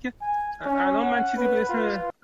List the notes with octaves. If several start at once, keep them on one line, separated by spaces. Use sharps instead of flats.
G#5
C#4
F#5
B4
F4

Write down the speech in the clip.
که الان من چیزی به اسم